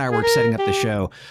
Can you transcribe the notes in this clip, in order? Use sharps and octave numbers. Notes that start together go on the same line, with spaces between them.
G#4
A#4
G4